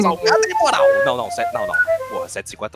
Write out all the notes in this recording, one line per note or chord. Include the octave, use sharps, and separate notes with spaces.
A4
A5
C#5
F5
F5
D#5
F#6
E5
C5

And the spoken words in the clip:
salgado é imoral. Não, não, set- não, não. Porra, 7,50